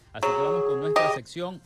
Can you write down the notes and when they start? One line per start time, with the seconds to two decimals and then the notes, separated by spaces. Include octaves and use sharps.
0.23 F#3 G#4
0.96 G4 D#5